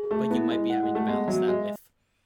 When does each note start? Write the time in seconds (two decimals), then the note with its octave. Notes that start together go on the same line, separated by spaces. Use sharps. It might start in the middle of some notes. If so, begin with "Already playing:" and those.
Already playing: G#4
0.11 A3 E5
0.31 B3 E4
0.50 G#3 E4
0.70 F#5
0.83 G#3
0.89 F#5
0.95 A3
1.08 G#3 B3
1.28 F#3 E5
1.48 G#3 B4